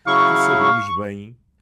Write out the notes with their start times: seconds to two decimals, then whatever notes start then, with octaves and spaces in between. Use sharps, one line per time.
0.07 C#3 F#3 E4 F5 C#6